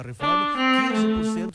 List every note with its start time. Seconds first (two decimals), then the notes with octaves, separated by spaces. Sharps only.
0.20 D4
0.57 C4
0.93 A3